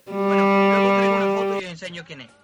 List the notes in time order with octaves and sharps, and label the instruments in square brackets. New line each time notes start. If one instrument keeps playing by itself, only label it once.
[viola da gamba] G3